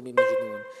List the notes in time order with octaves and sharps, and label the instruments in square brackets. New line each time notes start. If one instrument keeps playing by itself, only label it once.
[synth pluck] C5